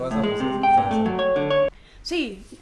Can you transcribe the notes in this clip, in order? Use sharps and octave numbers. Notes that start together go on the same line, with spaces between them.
A2
G#3
C3
G5
A#2
A3
F#3
C#5
D3
C#5